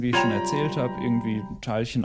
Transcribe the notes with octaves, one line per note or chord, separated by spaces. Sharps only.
C3 F#3 G3 F4 C#5 G5 A#5 B5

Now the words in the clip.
wie ich schon erzählt habe. Irgendwie Teilchen